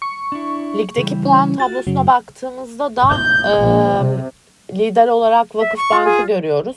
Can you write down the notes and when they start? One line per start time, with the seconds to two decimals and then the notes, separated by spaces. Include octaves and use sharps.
0.02 C#6
0.32 D4 E4
0.98 C#3 E3 G3
1.25 C#4
1.60 F4 F#4 A6
1.87 F#2 C#3 F#3
3.13 G6
3.62 A#1
3.98 C3
5.59 E5
5.77 C#6
5.92 F4
6.04 G#4